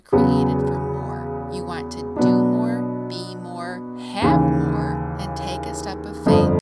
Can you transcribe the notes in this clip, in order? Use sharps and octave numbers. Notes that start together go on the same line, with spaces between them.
E2 C#3 F#3 B3
B2 F#3 B3 D4
D#2 C#3 E3
G1 F2 D3 F3